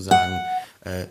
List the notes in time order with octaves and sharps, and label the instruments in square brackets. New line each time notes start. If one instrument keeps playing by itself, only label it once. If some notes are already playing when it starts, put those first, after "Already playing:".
[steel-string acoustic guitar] F#5